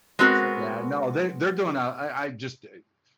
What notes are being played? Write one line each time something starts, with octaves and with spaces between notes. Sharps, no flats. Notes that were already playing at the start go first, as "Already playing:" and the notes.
G#3 B3 C4 F#4 A#4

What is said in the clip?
So Yeah, um, no, they they're doing a. I, I just,